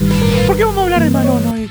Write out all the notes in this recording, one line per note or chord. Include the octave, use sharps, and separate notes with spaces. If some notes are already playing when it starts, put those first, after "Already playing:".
Already playing: G1 G2 D#3 G3 B4
B4
A#4
B4
G2 E3 A#3
D#5
C#5